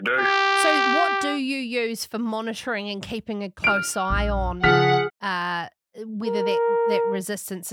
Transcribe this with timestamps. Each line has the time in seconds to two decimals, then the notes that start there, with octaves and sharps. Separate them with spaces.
0.19 G4
3.64 F6 D7
4.10 A#1 F#2
4.63 C#3 F3 G#4 F#5 F6 B6
6.25 A#4